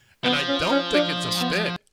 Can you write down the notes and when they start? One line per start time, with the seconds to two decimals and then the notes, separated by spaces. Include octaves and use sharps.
0.24 F3 B3
0.48 C#4
0.71 C#4
0.94 D4
1.41 B3